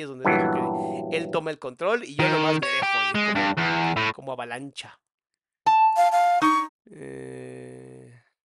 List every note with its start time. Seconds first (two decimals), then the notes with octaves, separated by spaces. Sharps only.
0.25 G2 A#2 E3 F#3 B3
2.19 D#3
2.63 C#5
2.83 G4
3.15 G#3
3.35 G2
3.57 E2
3.96 A2
5.66 A5
5.96 F5
6.12 F5
6.42 D#4 C#6